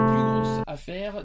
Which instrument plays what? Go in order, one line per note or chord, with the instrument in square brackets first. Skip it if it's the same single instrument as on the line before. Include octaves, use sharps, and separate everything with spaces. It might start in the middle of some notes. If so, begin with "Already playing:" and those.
Already playing: [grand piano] C3 A3